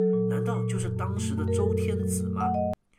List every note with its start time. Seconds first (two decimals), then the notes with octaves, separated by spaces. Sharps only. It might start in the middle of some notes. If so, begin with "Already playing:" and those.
Already playing: F#3 A4
0.13 A#2
0.33 A#2
0.54 A#2
0.75 F#2
0.96 F#2
1.17 A3
1.37 F#2
1.48 A#4
1.58 F#3 A4
1.79 F#3
2.00 F#3
2.21 A3
2.41 A3 F#5
2.54 D#5